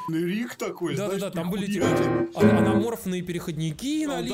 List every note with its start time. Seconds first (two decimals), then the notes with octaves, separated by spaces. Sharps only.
1.81 E2 A#2 D#3 C4
2.40 E2 A2 G#3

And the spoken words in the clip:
рик такой, Да-да-да, там были, типа, аноморфные переходники на линзы.